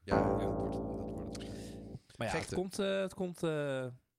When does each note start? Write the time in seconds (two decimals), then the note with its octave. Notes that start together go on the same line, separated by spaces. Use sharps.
0.12 A1 G2